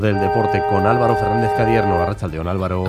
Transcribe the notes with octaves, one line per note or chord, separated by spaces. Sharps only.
G#4 D#5 G5 A#5 G6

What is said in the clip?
del deporte, con Álvaro Fernández Cadierno. Arrachaldeón, Álvaro.